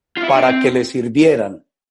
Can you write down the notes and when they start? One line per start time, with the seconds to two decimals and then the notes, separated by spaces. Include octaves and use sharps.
0.17 F4
0.23 E4
0.29 C#5
0.35 D4
0.42 C4